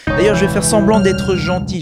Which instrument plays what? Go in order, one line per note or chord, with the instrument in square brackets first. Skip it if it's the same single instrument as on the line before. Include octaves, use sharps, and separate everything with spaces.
[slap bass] E1 C#2 [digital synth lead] D#4 [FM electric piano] C#5 G6
[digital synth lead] E3
[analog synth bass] G3 [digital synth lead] F6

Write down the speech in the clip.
D'ailleurs, je vais faire semblant d'être gentil.